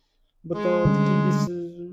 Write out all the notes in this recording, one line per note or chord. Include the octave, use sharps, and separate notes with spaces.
G#3
D3 G3 C#4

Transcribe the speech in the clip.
Бо то такі більш, е,